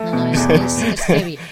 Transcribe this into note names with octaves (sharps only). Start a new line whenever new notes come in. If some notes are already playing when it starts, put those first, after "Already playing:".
Already playing: A3
B2
E2
E2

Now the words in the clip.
No, no, es, es, es heavy.